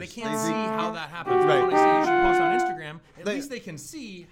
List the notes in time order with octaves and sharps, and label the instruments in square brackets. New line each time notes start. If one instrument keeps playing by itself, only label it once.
[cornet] A3
[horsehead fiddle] F#4 [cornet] G4
[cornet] D#4 [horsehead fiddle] G4
[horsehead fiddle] F4 [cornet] F#5